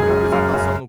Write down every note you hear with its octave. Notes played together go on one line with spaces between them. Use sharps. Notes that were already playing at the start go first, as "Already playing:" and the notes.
Already playing: C#2 F#2 G#4 G#5
F#2
F#2 F5
F#2